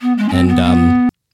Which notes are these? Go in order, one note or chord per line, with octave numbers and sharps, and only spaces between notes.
B3
G#3
C#4
C4
B3
B3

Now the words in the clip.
and um,